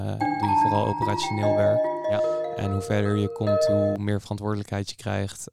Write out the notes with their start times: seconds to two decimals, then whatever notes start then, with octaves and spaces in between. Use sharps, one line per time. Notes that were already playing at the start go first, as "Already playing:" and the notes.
0.21 D4 G5
0.43 A#5
0.48 A5
0.61 D4
0.75 A#5
1.02 F4 A#5
1.23 G5
1.43 D4 D#5
1.63 D#5
1.84 F4
2.04 D#5
2.24 A#4 D#5
2.44 F5
2.65 A#4
3.05 A#4
3.47 A#4 D#5
3.67 D#5